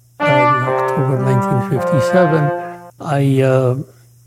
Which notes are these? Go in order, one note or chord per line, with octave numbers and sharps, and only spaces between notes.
D4
C3
G3
F3